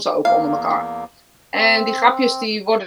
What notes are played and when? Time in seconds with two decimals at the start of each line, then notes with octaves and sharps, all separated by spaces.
0.25 E2 A#3 F5
1.54 C4